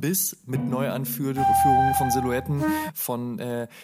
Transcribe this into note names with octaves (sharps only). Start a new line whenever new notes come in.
C#3 A#3 B3
E1 G5
D#4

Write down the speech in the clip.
bis mit Neuanführungen von Silhouetten, von äh,